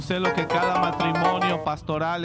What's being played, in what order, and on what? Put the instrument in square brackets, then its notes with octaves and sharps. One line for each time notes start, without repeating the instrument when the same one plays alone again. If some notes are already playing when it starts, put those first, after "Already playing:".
[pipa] C#3 A#4
A#4
C#3 B4
B4
D3 F#4
F4
E4
D3 F4
F4
D#3 F#4
G4
D#3